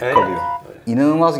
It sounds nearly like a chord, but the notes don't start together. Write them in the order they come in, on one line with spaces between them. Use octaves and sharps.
B5 A#5 F#6 F5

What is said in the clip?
Evet, kalıyor. İnanılmaz